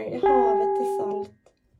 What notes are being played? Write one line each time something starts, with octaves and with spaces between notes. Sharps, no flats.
G4 G#5